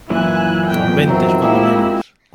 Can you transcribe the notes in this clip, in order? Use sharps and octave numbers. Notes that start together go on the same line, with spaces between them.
F#2 A#2 E3 E4 G#5 F#6
F2 B2 G5
D#3 F#3 C4 E5
F3 G#3 A#3 C4 E4 G4